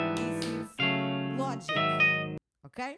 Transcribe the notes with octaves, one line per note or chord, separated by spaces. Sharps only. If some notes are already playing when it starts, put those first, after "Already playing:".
Already playing: G#2 E3 G3 B3 D4 E5
C#3 F#3 A3 C#4 F5
D#5
G#2 D#3 F#3 E5
D#5